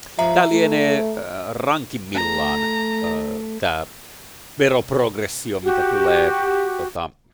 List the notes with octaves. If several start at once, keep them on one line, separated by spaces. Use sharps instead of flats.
F3 E5 A#5
A3
A3 A#5
F#4 G4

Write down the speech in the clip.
Tämä lienee äh, rankimmillaan äh, tämä veroprogressio, mitä tulee, tota,